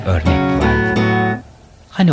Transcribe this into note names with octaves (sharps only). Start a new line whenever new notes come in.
C#3 F#3 C#4 F#4
A2 F#3 B3 F#4
A2 F#3 B3 F#4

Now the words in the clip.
örnek vardı. Hani